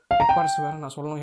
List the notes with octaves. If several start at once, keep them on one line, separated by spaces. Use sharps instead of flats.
F5
A#5
G5